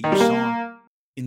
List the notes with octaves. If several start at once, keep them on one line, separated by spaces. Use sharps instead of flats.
D#3
G3
A#3